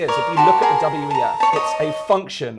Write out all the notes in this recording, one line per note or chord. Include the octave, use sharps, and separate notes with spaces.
A#4 C#5 D5
F#4 G4 A5 C6
G#4 A#4
A5 A#5
C#5 A5
C#5 D#5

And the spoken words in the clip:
is, if you look at the WEF, it's a function